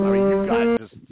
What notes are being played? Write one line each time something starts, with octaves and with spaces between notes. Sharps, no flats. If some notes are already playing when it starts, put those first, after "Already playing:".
Already playing: G3
A#3